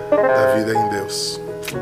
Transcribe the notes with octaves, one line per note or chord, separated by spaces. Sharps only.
D4
G#3
C4
C3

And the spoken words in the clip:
da vida em Deus.